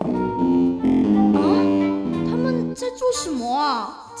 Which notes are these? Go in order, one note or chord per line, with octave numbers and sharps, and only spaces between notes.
B1
F2
F1
G#2
G2
E2